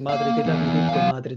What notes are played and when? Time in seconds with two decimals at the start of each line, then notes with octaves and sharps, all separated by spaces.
0.09 A#3 F5
0.46 E2
0.89 F#3 F5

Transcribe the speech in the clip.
madre de la vida y fue madre